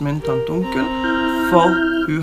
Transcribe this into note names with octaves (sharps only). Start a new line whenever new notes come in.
G4 A#4
C4 A#5
E4 F6 G6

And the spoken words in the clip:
min tante og onkel, for hun